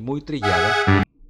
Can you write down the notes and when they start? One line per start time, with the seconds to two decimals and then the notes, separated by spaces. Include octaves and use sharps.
0.43 G#4 E5 F#5
0.87 G2